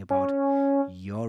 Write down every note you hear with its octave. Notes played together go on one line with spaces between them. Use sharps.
C#4